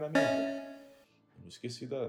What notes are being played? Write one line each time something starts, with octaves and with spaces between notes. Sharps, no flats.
C#4 D#5 E5